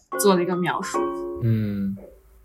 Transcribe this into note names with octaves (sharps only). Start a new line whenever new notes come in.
C#4 F#4 C5 C#6
D#6
C6
C#4 F4 G#4 C#5 C#6